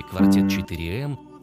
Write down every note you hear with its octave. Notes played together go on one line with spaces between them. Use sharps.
G2